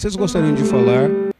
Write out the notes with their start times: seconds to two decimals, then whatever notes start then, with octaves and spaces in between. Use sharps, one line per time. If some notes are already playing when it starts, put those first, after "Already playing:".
0.18 B3
0.35 A3
0.53 G3
0.62 A3
0.70 G3